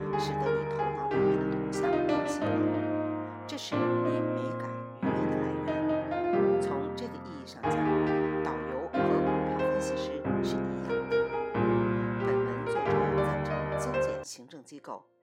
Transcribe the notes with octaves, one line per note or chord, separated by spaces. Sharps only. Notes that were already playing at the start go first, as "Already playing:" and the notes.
Already playing: D#2 D3 G3
G#4
A#4
G#4
C2 C3 D#3 G4
G4
F4
D#4
D4
D4
G#2 F3 A#3 D#4
D#4
A#2 F3 C4 D4
D#4
F2 C3 D#3 G#3
D#4
D#4
F4
F4
F2 C3 G3 A#3 G4
D#2 D#3 A#3 G#4
G4
G4
D#2 D#3 G3 C4 F4
G#4
C5
C2 C3 F3 G#3
A#4
A#4
G#4
C2 A#2 F3
G4
A#4
G#4
D#2 D3 G3 A#3 G4
D5
D#5
D5
C5